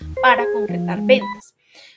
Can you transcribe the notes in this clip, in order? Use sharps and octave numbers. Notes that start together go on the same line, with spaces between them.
D#2
C5
G#4
F3
G#3
B5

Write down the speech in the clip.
para concretar ventas.